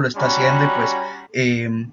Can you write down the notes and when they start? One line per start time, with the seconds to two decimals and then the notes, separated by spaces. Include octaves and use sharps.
0.16 G3 C#4 F#4 A#5 B5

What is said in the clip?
lo está haciendo y pues eh,